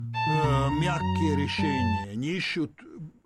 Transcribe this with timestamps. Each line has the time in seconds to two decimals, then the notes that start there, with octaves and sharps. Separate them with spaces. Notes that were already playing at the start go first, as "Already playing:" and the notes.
Already playing: A#2
0.14 A5
0.26 D#3
0.34 D3
0.43 C2 C3 A#5
0.71 D2 D3
1.00 F#2 F#3
1.58 G2 G3 A5
1.78 F#2 F#3